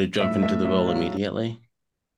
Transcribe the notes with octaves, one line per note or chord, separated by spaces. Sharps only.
A2 E5
A2 E5
F#3 E5
F#3 F5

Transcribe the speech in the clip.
have jumped into the role immediately?